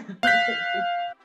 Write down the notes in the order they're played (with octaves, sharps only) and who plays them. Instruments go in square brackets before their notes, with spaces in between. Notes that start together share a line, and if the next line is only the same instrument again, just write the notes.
[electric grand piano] F5 F#6 G6 B6